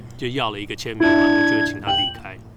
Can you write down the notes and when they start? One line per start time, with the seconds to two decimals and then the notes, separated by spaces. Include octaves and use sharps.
1.00 D4 E4 G#6
1.87 G5 F#7